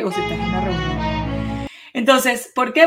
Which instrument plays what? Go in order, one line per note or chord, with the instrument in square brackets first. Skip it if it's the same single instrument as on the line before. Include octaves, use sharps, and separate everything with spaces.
[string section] B1 A2 E3 G#4
G#4
F#4
D#4
C#4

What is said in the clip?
O si estás en una reunión. Entonces, ¿por qué?